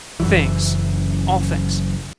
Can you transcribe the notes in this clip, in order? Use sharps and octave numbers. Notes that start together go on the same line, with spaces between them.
F#1 C#2 F#2 E3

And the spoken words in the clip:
things. All things.